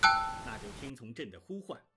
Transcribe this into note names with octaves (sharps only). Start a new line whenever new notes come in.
G5 A5 E6 F#6